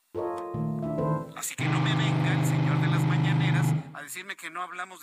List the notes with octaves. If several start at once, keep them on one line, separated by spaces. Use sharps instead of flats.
F4 A4 A#4 C#5 D#5
A#2 D#3 A3
D4 E4 E5
D#3 E3 C4 A4 B4 C5
C3 D#3